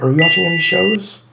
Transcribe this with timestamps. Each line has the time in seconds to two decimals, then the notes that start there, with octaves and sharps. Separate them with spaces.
0.19 B6 F7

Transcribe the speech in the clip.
Are we watching any shows?